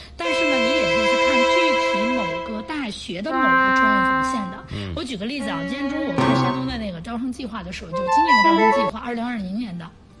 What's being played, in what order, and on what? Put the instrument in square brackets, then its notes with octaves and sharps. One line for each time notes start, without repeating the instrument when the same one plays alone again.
[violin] E4 C5
[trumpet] C4
[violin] C#4
[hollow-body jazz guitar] C2 C3 [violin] C#5 C#6
[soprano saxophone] C5
A5
B5
E4
A4
C#5